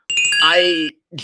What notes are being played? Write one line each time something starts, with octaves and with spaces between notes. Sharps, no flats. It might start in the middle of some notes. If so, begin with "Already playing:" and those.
F7
D#7
F7
G#6
F#7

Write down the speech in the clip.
I